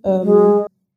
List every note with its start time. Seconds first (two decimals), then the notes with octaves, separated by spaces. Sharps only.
0.23 G#3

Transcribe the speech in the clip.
Ähm,